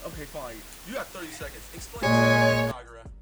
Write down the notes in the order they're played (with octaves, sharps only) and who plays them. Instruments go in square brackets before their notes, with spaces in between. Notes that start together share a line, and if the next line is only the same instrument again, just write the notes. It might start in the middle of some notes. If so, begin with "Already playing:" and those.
[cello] A#2 [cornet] G#3 [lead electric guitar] C#5 [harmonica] G#5